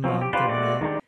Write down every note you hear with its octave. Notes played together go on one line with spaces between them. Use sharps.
F3 F#3 C4
G4
D4 F4 G4 B4 C5
G#3 A3 F#4 D5
D#3 G#3 D4 G4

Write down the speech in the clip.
마음 때문에